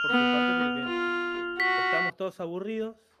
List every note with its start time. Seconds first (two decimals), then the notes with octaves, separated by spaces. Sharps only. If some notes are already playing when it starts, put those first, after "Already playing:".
Already playing: F6 F7
0.10 B3
0.84 F4
1.59 F#4 B6